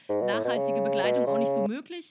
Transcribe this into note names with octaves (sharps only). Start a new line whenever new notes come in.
G#2
B2
A2
B2
C#3
B2
C#3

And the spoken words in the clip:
nachhaltige Begleitung auch nicht so möglich.